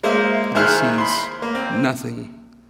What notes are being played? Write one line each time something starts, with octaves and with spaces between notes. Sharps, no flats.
G#3 A#3 C5 E5 F5
D#3 E4 G#4 C5 F6 F#6
B5 C6
A#3
C4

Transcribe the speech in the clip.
and he sees nothing